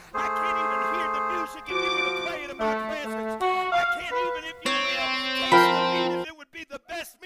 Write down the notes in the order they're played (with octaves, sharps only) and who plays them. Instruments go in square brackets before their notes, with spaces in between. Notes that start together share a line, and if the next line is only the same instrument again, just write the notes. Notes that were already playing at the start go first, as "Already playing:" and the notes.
[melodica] A3 G#4 C5
[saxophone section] F3 F#4 [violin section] D6
[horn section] A3
A3
F#4
F5
B4
[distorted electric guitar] C4 [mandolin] C#5
[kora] F3 A#4 G5 [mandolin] B5